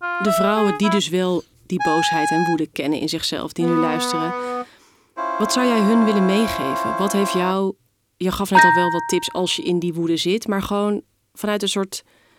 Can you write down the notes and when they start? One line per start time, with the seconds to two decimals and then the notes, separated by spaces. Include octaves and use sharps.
0.02 F4
0.26 E5
0.56 G#4
0.84 E4
1.80 G#5
3.60 B3
5.17 C#4 E4 F4 C5
8.55 A#5 G6 A#6